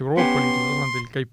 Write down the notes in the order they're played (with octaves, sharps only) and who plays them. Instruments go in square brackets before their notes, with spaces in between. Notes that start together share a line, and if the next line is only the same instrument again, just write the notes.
[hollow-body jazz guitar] B3 C#4 G4 [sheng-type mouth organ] C6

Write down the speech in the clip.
Euroopa Liidu tasandil käib